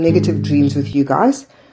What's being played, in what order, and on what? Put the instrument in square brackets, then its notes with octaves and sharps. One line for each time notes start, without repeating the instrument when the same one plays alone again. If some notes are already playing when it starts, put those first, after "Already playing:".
[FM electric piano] G#2 D#3 G#3 D4 G#4